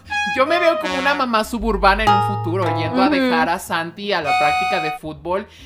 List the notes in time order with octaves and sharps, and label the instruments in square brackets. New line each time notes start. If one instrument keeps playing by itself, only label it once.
[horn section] G#5
D#5
F#3
[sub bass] G1
[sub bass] A2 [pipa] G#4 A#4
[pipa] E3 F3
[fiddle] F#5 D#6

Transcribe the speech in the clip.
yo me veo como una mamá suburbana en un futuro, yendo a dejar a Santi a la práctica de fútbol